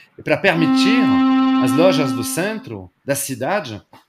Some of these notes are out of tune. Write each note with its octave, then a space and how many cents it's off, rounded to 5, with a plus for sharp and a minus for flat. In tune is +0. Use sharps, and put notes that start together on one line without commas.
C4 +10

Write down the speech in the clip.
e para permitir as lojas do centro da cidade